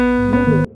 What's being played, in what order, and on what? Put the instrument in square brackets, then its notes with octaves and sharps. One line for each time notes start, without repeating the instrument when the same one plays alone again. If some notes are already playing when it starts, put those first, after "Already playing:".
Already playing: [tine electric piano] A#1 [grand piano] B3
[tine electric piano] G#2
[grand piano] B3
[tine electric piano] D#3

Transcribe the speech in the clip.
न हो।